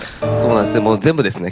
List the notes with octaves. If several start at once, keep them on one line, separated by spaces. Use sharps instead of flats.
D#2 A2 D5
D4 E5
D#4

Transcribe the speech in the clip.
そうなんですね。もう全部ですね。